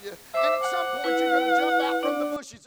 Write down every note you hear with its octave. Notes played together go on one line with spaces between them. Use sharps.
C5 E5 D6
F#5
E4 B4
D4 D5